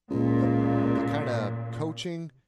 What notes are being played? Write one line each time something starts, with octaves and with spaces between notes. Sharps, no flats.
C#2 A#2